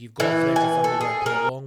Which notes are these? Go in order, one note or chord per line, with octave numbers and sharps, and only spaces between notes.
E3
G#5
A4
G#4
A#4